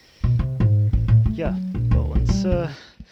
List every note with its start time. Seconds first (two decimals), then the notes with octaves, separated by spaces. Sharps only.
0.24 B2
0.39 C3
0.60 G#2
0.93 A1
1.08 A2
1.26 A3
1.45 F#3
1.75 A#1
1.91 D2
2.15 A#1
2.29 G3
2.52 C#3